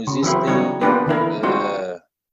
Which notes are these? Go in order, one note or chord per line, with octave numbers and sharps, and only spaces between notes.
C#3
E3 F#3 C4 E4
C#3 F#3 G3 D#4 C#5
A#3 B3 D4 F4 G4 B4
D3 E3 E4 A#4
G3 C4 D#4 F4 F#4 C5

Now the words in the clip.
existem é,